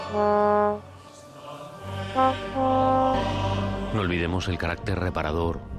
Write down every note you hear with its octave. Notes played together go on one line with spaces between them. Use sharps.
G#3
C4
C4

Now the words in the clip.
No olvidemos el carácter reparador